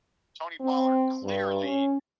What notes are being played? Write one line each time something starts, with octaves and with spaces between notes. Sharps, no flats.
C4
G2
C#4